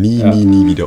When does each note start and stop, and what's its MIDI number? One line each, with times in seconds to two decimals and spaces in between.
0.19 0.34 57
0.43 0.70 62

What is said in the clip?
Nie, Ja. nie, nie wieder.